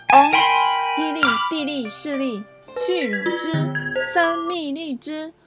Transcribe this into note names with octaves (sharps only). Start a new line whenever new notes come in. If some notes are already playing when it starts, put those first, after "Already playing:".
G#5 A5
A#4 G5 G#5 B5 C6
B5 D6 F6
B4
B6
G#6
F4
D3
G#6
C5
D6